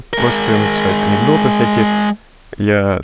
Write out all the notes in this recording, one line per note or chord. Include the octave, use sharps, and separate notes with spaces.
G#3 A#4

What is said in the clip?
просят ее написать, анекдоты всякие. Я